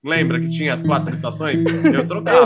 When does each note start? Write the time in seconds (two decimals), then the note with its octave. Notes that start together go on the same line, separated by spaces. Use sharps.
0.16 B2 E3 E4
0.84 A2 D#3 F3 D#4
1.53 A2 E3 F3 E4